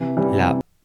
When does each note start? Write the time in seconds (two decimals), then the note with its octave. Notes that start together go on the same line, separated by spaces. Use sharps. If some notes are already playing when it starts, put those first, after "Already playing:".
Already playing: C3 E3
0.17 E3 G3
0.38 C3